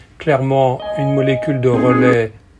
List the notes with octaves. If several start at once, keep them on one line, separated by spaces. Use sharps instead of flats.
D#5 G#5
C4 D#4 G#4